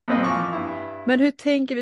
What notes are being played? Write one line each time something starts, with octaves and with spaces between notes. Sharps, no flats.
F2 A#2 C4 B4 D#5
E3 F3 C#6 D6
G2 E4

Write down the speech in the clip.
Ja. Men hur tänker vi?